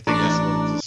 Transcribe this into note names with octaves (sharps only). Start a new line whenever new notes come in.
A1 D4 A#5 C#6 D6